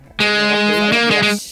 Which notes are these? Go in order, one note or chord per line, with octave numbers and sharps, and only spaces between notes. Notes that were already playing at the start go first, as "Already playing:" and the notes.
G#3
A#3
G#3
G#3